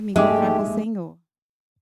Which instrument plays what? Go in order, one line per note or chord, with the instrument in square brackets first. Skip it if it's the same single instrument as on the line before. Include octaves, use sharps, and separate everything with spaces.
[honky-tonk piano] A#1 G#2 G#5 [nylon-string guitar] G#3 [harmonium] A3 G4 [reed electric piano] E5 D6